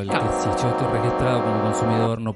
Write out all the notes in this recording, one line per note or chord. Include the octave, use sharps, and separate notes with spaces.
G#2 B2 F#3 A#3 C4